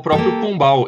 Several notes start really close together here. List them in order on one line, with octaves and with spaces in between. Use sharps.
A4 G4 A#3